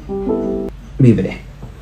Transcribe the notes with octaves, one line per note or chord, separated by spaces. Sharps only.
G3
B3 E4 A4
G3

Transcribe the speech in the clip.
vibré.